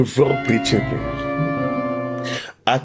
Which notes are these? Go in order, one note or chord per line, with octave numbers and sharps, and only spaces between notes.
C#3 F#4 F5
A1 C3 E4
C#3 F4 D5
B2 C4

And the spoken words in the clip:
vor pricepe. A